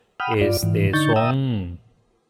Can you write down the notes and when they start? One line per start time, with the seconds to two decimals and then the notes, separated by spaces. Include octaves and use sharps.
0.20 F#5 G5 B5 D#6 F6
0.41 G2 F4 D5
0.63 G#2 E3
0.93 D3 D#4 C#6 G6 A6
1.16 E5 G5 A#5 D#6 E6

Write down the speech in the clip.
este, son,